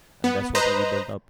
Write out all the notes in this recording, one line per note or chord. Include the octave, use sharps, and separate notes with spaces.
B3
B4 C5 D#5 A#5